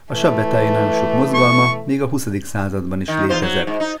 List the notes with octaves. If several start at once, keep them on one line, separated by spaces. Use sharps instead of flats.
E3 A3
C#6
D#3
E2 F4 C5
F#3
G#2
D#4